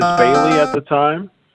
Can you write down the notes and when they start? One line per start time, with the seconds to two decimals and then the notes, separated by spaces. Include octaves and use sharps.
0.01 F3
0.18 F3
0.34 C4
0.51 C4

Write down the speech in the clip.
is Bayley at the time,